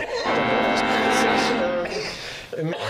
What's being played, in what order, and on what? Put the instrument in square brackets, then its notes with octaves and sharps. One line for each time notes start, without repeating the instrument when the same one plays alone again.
[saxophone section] D#2 A2 A#3 C4